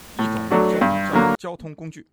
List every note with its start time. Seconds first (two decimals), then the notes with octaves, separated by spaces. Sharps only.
0.19 A2
0.50 F#3 A3 D4 F#4
0.81 G2
1.13 D3 F#3 A#3